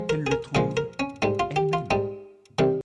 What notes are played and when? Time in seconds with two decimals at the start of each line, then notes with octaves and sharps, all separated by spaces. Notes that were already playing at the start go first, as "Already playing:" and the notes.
Already playing: F3 G#3
0.09 A#4
0.27 G#4
0.32 A#4
0.55 A#2 F3 G#3 G#4
0.77 A#4
1.00 C#4
1.22 G#2 G3 D#4
1.39 F4
1.56 G4
1.73 F4
1.91 G#2 G3 D#4
2.59 C3 D#3 G3